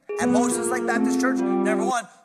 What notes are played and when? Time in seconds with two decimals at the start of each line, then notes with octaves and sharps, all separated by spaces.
0.09 G#4
0.23 B3
0.51 A#3 F4
0.95 A3 C4
1.39 G3 F4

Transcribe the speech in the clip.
at Moses Lake Baptist Church, number one,